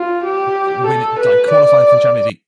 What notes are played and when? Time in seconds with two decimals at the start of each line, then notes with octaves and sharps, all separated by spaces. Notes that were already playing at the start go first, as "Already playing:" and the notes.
Already playing: F4
0.24 G4
0.87 A4
1.20 B4
1.51 D5